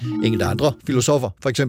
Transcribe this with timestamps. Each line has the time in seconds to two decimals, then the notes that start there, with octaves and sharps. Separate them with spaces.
0.04 D#4
0.12 A3
0.19 F4